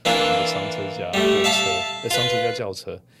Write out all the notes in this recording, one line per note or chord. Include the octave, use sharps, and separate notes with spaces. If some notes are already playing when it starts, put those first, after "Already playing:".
E3 A#3 D4 E4 F4
G3 A3
E5 F5 A5
F4 B4